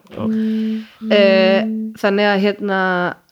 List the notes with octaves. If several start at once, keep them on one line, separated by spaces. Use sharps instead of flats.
A3
A3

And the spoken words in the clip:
já, uh, þannig að hérna